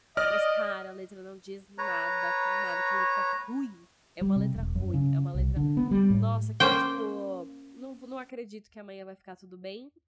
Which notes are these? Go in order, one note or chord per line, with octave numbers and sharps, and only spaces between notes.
D5 D#5 F6
B4 C#5 A#5
G3
C3
E1
F#2
C#3
C2
D3
B3
G3
A2
A#3 C#4 C5 G5